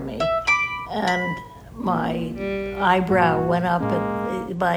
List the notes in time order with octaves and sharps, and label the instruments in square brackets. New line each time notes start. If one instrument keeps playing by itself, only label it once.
[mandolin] E5
B5 D6
B5
[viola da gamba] A#2
G3
[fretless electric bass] G2 A#2 [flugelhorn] F#4
[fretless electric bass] A2 C#4 [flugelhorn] G#3 [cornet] A#3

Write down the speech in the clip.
me. And my eyebrow went up, at, my